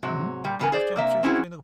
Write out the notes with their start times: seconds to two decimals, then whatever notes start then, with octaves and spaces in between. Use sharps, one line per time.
0.03 G#2 C3 F#3
0.44 A#2 G3
0.59 G2 C#3 B3 G#4 A#4 G#5
0.72 G#4 C5 D5
0.96 C3 A#3 E5
1.23 C4 C#4 E4 F#4 G#4